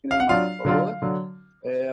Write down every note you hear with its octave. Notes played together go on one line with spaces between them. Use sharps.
F5
F#5
F#3 D4 F4 F5
D3 F#3 D4 F4
D3 F#3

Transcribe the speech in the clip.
que nem o Marco falou, é,